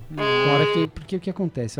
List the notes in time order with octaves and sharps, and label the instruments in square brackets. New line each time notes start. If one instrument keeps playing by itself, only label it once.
[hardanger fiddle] G#3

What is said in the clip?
Nossa. Então, a hora que, porque o que acontece?